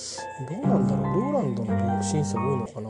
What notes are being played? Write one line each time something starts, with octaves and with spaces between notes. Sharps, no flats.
A5 G#6 E7
C#2 C#3 G3
A5 C6 B6
G2 A#3 A#6
G5
A#5 C#6 D#6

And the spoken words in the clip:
どうなんだろう。ローランドのシンセ多いのかな。